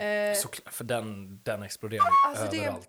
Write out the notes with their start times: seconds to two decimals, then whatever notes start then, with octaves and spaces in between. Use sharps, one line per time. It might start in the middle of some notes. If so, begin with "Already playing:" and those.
1.99 D6
2.05 F5
2.10 C#6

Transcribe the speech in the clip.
Eh, Såklart, för den, den exploderade ju alltså det är en överallt.